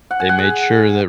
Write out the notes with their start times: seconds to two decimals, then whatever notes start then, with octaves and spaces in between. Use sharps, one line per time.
0.11 F#5
0.20 G#5
0.29 F#5
0.39 G#4